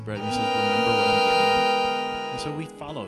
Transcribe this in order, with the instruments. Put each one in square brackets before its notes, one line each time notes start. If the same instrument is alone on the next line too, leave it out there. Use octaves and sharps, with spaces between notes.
[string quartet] A#4 B4 D#5 G5 F6